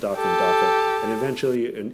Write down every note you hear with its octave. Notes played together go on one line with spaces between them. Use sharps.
G4 A4